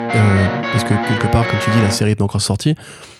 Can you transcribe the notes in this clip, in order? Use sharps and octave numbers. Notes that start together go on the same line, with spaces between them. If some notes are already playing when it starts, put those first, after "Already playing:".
Already playing: A#2
F#3 F5
A#2 D#5
A#2 C#5
A#2
B4
A#2
F#3 C#5
A#2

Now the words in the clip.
euh, parce que quelque part, comme tu dis, la série est encore sortie.